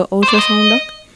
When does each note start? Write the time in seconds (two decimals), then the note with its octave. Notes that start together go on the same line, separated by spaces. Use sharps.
0.23 C5
0.28 D5
0.33 C5
0.39 D#5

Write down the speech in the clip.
an ultrasound, doc,